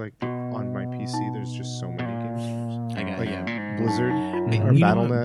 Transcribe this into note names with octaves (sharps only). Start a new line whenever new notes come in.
B2 F#4
D#4
B2
A#2
F#2
F#2
A#2
G#2
F#2 D#4
D#4
F4